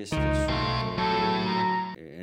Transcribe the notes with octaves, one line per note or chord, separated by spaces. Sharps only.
C#2 D#3 D#4
B1 A3 C4 F4
A2 F#3 A4
A#5